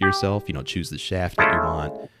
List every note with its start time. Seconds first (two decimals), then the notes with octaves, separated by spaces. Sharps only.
0.02 G4
1.38 G#3 A3 C#4 E4 F4 A4